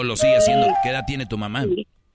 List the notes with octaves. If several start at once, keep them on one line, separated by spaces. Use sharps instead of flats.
D#5
F5
G#5
G5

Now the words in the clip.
¿O lo sigue haciendo? ¿Qué edad tiene tu mamá?